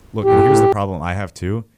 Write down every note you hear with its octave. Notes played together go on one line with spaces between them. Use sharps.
A2 G4
A2